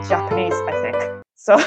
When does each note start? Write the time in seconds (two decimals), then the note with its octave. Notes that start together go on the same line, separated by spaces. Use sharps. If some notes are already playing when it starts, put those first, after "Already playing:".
Already playing: G2
0.10 G4
0.31 G2 F4 A4
0.51 A4 C5
0.72 B3 B4 D5
0.93 B4 D5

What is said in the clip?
Japanese. I think so.